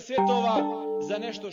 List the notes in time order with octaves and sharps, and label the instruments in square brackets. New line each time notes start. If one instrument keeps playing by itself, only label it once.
[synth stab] G3 [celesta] G5 A#5
[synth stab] D4 A4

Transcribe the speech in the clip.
svjetova za nešto